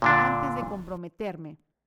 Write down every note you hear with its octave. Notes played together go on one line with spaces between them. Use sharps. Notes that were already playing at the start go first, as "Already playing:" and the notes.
A#2 D3 D4